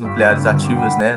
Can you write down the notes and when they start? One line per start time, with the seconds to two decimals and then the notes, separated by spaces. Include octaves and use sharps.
0.04 G1 G2 D6 E6 G6 B6
0.29 C#3 G3 A3 B3 C4 D4
0.45 D3 A#3 C4
0.63 G5 A#5 C6 D6
0.76 F#5 B5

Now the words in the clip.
nucleares ativas, né,